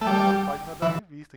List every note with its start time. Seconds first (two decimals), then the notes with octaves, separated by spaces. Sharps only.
0.01 A3
0.07 G3
0.82 E3